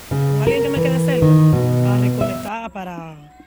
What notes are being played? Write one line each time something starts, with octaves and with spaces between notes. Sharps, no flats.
C#3
A#4
E3
D#3
B2
E5